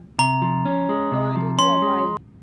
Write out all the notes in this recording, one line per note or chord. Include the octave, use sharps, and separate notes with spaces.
C3 A#5
F3
C#4
G#3
C3
F3
C#4 C6
G#3